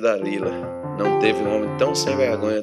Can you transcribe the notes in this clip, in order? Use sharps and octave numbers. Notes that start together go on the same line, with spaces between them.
F3
F2
F2
D3
F3 G4
F2
F2
D3
F3 A4
G2
G2